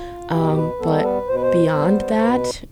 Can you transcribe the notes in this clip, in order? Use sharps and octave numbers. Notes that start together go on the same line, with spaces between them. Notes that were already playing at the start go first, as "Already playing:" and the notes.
Already playing: F4
B2 G4
B4
G3 B3 A4
B4
B2 C5
B4
C5
G3 B3
B2 B4